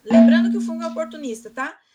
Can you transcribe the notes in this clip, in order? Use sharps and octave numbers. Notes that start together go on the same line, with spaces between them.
A#3 E5